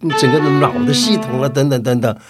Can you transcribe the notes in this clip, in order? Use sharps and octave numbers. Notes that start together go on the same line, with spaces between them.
A4
F#4
B3
A3